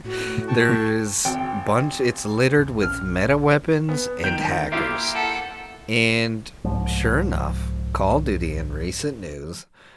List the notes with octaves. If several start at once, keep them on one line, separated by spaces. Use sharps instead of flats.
A2 F#4
G5 A5 C#6
G#1 G5
D#1 A1 D4
A#1 C#4 F6
B3
D#3 G6 D7
A#3 E4 F4 G4 E5
A4 F#5
C2 G#2 F3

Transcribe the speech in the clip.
there is a bunch. It's littered with meta weapons and hackers. And sure enough, Call of Duty in recent news